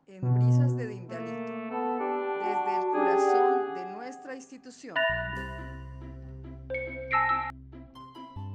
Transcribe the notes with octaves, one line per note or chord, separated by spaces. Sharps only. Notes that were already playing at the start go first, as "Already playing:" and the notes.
B2
A3 A#3
B3 A4 A5
D4 G4
F#4
C#4 D4 G4 G#4
F#5
E5 B5 F#6 A6 A#6 F7
C5 C#7
G#5 A5 E6 A#6 C7 D7
E6